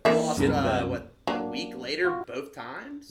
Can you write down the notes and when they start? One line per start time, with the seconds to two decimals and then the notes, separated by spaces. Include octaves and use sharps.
0.05 E3 A#3 D5 E5
0.37 C2 F#2
1.27 F#3 A#3 D4
2.05 F4 F#4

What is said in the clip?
we lost. Uh, bed. what the week later, both times.